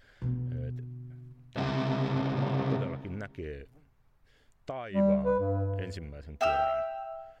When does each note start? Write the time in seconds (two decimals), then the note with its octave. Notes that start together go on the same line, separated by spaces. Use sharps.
0.22 B2 D3
1.57 C#2 C3
4.94 G3
5.25 B4
5.39 G2
6.41 E5 G5 E6 F6